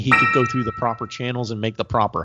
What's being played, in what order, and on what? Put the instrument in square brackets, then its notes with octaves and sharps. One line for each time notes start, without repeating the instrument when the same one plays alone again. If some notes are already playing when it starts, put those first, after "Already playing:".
[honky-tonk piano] E6 A#6 D7 E7